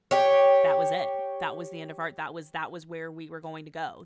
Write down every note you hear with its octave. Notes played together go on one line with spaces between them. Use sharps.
G4 C#5